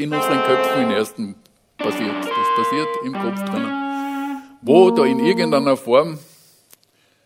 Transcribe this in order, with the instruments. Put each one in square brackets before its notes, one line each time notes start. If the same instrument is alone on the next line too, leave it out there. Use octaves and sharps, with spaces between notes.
[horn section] F#2 G#3 A3 C4
[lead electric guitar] F#2 D4
A#4 C6
G3
C#4
[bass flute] A#3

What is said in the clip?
in unseren Köpfen in ersten passiert. Das passiert im Kopf drinnen. Wo da in irgendeiner Form